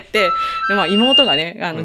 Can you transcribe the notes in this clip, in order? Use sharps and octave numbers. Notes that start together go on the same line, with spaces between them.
E6
G6
F7